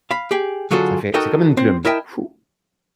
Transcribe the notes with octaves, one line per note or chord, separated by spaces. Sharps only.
F5 B5
G4 G#4 G5
D3 F#3 F4 F#4 G#4 A4
D#4 F#4 A4 A#4 D#5 G5
C4 C5
E4 A#4 D#5 E5 G5 A5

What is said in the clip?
Ça fait, c'est comme une plume. Fou.